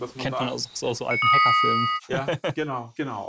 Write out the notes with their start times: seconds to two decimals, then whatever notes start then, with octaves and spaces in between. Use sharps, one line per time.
1.11 C#7
1.22 D#6
1.33 B6